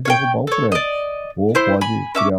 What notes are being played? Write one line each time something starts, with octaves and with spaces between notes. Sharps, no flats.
C#5 F5 G5
A4 C#5
D5 D#5
E4 C5
G#5 B5
C#4 E5 D6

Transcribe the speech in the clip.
derrubar o prédio ou pode criar